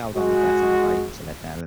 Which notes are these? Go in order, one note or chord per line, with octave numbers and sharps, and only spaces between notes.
G#3 F#4